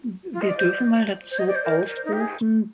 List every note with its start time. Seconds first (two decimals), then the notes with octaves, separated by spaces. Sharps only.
0.33 F4
0.42 D#5
0.49 D5
0.58 C5
1.31 C5
1.39 D#5
1.48 D5
1.55 C5
1.64 A#4
1.96 C5
2.05 D#4
2.13 G4
2.20 G#4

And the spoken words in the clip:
wir dürfen mal dazu aufrufen,